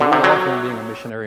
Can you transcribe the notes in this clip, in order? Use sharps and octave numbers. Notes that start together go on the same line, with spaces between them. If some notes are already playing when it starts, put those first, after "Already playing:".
D3
C3
F#3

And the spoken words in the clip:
we love him being a missionary,